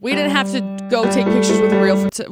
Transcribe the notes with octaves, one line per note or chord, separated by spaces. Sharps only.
G3
G3
A3
A3
G3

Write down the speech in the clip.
we didn't have to go take pictures with a real photo.